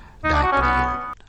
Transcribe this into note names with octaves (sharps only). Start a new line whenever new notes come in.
D#4
D4
F#4
C#4
B3